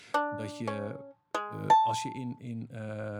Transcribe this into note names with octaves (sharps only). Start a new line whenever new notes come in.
D4
C#4
G#3
A5